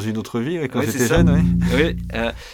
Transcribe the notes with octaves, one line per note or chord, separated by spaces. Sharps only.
A#1 F2